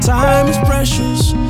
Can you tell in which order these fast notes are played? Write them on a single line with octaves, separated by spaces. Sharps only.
C#6 C#5 G5